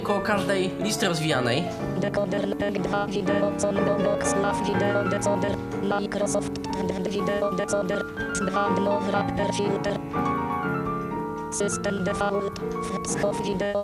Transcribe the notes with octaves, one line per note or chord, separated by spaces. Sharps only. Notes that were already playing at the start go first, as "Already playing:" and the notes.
Already playing: A2 G3 A#3
D5
F2 C#3 F3 C#4 C#5
C#5
D2 C#3 E3 E5
F5
F5
A#2 A3 C#4 D5
C#5
F5
E5
C#2 C#3 E3 G3 A#3 D5
D2 D3 A3 C#4
D2 C#3 E3
G2 E3 G3 A#3 D5
F2 C#3 E3 A#3 D5
C#5
E2 E3 A#3 C#4 D5
A#5
A#2 G3 A#3 C#4 G6
F6
F6
E6
A#2 G3 A#3 C#4 A#5
D2 D3 G3 A#3
D2 C#3 G3 C#4
A5
F2 D3 A3 A#5
E2 D3 A3 C#4 C#6
D6
G2 E3 A3 F6
F6
G2 D3 A3 C#4 G6
F6
E6
D6
A2 G3 A#3 C#4 A#5
A5
A#2 F3 C#4 G5
A#5
D2 C#3 E3 A3 C#4
E2 C#3 G3 A#3 C#4 D6
C#6
A#5
C#6
C#2 C#3 F3 A3 C#4 F6
E6
D6
G2 E3 A3 A#5
A#5
A2 F3 A#3 F6
E6
F6
F6
F2 E3 G3 D6
C#6
D2 D3 F3 A#3
C#6
C#6
D2 C#3 E3 G3 A#3
A#5